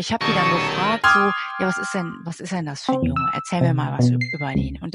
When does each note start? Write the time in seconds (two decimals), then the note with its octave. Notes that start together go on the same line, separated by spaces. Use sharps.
0.21 D#1 B1 D#3 A#4 D#5 A5 C#6
1.04 G5 C6 D6 D#6 F6 G#6
2.89 C4
3.02 E2
3.16 E6
3.61 C3
3.99 B2
4.21 C7
4.55 C#2